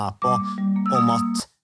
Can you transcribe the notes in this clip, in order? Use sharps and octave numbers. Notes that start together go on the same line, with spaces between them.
G3 D6
A#3
G3
A#3
E6
A#3 D#6
A#3